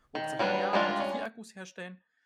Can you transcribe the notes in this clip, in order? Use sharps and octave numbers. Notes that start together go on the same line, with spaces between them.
D#3
F#3 G3 D4 B4
G3 G#3 D4 F4
C#4